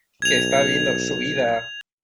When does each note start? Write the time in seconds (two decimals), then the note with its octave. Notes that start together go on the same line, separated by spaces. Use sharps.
0.22 B1 G#6 F7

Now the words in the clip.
que está viviendo su vida